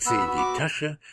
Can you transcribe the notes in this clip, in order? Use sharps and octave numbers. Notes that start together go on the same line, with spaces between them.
B3 E6
B5
F#4
D6